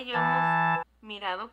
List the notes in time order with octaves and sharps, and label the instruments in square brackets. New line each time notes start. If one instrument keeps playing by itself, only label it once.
[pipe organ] E3 A5